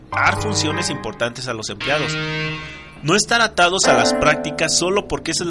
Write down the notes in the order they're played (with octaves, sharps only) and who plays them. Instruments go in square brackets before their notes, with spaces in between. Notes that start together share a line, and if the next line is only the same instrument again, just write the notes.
[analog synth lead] G2 [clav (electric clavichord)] D4 [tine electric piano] G5 [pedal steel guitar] C6 C#6 F6
[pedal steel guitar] D#3 F#4 B4 [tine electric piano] G#4
[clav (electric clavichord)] G3 G#4 [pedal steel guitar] C6 [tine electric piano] G6 A#6
[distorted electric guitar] D#3
[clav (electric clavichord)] A3 B3 C4 D4